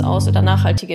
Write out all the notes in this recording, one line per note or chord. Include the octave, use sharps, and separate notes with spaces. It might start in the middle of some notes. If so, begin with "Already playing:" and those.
Already playing: G2 D3 B3
G2
D3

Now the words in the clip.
aus oder nachhaltige